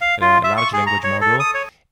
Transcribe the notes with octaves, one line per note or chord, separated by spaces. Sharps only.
F5
F4
E5
C#6
G#4
A#5
C#5
A4
D#6
C#5